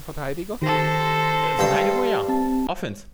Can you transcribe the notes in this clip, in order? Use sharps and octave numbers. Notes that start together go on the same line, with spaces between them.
D#3 G4 A4 C5 A#6
G2 G5
C4 A5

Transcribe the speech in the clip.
Verteidiger. Äh, Verteidigung ja. Offense.